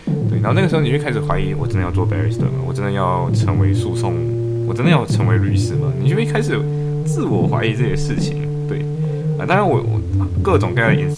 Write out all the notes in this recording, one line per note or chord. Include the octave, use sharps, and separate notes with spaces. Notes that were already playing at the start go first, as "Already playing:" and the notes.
D3
A2
A2
A2
D3
D3
A#2
G2
F2
G2
A2
G2
A2
A#2
C3
A2
G2
G2
A#2
D#3
A2
A2
G2
G2
A#2
D3
C3
D3
D#3
D3
A#2
D3
A#2
C3
D3
D3
D#3
D3
D#3
D3
C3
A#2
A2
F2
G2
F2
F2
G2
A#2
C3
D3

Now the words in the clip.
对。然后那个时候你就开始怀疑，我真的要做 barrister 吗？我真的要成为诉讼？我真的要成为律师吗？你就会开始自我怀疑这些事情，对。啊，当然我我各种各样的